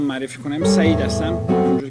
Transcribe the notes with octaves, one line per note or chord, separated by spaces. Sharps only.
G3 A4 A#4 C#5
E2 A2
F#3 B3 C4 F#4 A4 C5